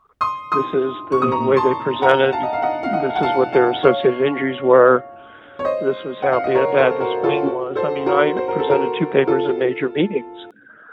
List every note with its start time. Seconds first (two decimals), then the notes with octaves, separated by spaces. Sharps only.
0.21 C6 D#6
0.52 C6 D#6
1.12 C#6
1.22 D#6
1.31 A#5 C#6
1.57 A5 C6
2.02 F#5 A#5
2.32 F5 A5
2.43 D#5
2.53 F5
2.62 D#5 F#5
2.83 F5
2.93 D#5 F#5
3.09 F5
3.16 F#5
3.23 F5 A5
3.53 F5 A5
3.83 C#5 F5
5.59 C#5
5.64 C5 D#5
6.22 F#5
6.33 F5
6.44 D#5
6.55 A#4 C#5
6.78 A4 C5
7.00 F#4 A#4
7.24 F4 A4
7.46 F#4
7.75 A4 C5
8.06 F#4 A#4
8.37 C5
8.48 A#4
8.59 A4
8.70 F#4 A#4
9.27 F4 A4